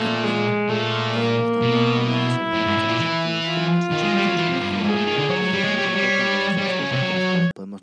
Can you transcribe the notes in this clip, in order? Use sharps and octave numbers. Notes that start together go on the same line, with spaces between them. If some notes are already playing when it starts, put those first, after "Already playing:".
Already playing: A#2 A3
G#3
A#2 A3
A#3
B2
E4
A2
G#2
A2
A#2
E3
F4
D#3
G#3
G3
F#3
E3
C3
G2
G2
G#2 G#4
A2
D#3
D3
F#3 C#5
F#3
G3
G#3
G3
F#3
G3
G3
F#3 C#5
C#3
C3
F#3
F#3